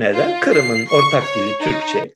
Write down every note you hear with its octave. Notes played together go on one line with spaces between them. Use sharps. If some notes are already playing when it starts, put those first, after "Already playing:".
F4
C7
C#6
C#5
D#4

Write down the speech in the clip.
neden? Kırım'ın ortak dili Türkçe,